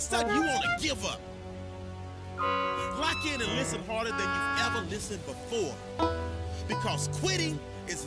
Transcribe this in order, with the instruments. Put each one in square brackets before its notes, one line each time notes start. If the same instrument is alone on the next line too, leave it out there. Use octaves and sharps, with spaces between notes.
[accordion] A#3
G#4
G5
F5
[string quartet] C#4 B4 C#5 [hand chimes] C6 D#6 F6
[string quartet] E6
D#3 E3
[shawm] C#4
[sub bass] E2 [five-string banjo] E4 B4
[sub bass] C3 [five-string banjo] B4
[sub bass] D3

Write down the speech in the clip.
sudden, you want to give up. Lock in and listen harder than you've ever listened before. Because quitting is